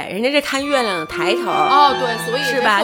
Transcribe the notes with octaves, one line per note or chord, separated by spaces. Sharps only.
D6
F4
F#4 G5
E3 A5
G#5